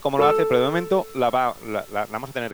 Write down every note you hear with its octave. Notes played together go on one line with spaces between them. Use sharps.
A4 E6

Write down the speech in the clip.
cómo lo hace, pero de momento la, va, la, la- la vamos a tener